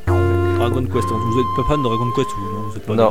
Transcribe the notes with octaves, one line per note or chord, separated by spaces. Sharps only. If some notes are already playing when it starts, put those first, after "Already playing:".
F#2 F4
C6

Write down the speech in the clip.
Ouais. Dragon Quest, vous êtes pas fan de Dragon Quest vous non? Vous êtes pas Non.